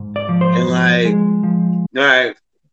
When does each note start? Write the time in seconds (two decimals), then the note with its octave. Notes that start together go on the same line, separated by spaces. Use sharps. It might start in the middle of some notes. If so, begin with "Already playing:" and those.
Already playing: G#2
0.16 D5
0.29 F3
0.41 C5
0.67 F3
1.05 G#3
1.43 F3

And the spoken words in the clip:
and like, like,